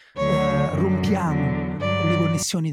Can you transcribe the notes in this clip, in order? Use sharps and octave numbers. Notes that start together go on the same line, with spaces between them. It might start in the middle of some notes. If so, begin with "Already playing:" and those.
D2 D3 F#3 C#5
F#2 D3 F#3
E2 D3 F#3
G2 F#3 D5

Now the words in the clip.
eh, rompiamo le connessioni